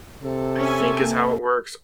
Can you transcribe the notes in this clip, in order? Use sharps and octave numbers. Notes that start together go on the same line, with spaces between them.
C3 A4
C#4 E5 G#5
A#3